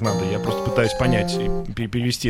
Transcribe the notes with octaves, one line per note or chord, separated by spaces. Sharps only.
A#1 A#4 D5 A#5
G3 C#4
C5
G5 G#5
F3
G4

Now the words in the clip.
надо. Я просто пытаюсь понять и перевести